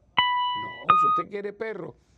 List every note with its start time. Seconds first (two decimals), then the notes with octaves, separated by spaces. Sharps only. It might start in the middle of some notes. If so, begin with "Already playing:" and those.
0.19 B5
0.90 D#6